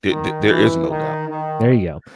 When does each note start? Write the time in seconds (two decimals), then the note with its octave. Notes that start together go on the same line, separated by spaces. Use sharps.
0.09 D#3
0.49 E3
0.89 D#3
1.28 D#3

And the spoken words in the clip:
there, there is no doubt. There you go.